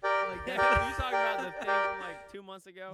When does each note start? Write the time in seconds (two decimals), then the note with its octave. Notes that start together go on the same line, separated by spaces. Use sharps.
0.03 G4 A#4 D5 G5
0.57 G4 A#4 D5 G5
1.12 G4 A#4 D5 G5
1.67 G4 A#4 D5 G5